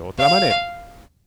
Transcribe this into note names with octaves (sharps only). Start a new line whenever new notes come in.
F5